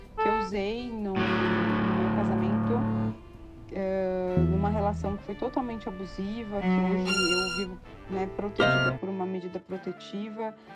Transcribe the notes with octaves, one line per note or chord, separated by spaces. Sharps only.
A4
A2 F#3
E2
F#3
F6
G4
C3 A#3 B3 G4 C5 D#5 F5 F6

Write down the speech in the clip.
que eu usei no, no meu casamento é, numa relação que foi totalmente abusiva, que hoje eu vivo né, protegida por uma medida protetiva,